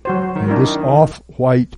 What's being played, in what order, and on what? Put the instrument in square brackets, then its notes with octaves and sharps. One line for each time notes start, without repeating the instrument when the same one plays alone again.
[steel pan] F#3 F#4 C5
[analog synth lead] D#3
[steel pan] D4 E4 A#4